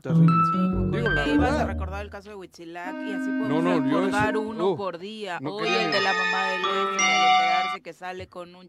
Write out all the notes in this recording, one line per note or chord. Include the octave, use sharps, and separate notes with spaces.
E3
E6
F#3
G1
G6
D4
D#2
C4 D#4
F5 G5 D#6
A4 D#6 A6 A#6
G3 D6 E6
F#5 D6 C7 F7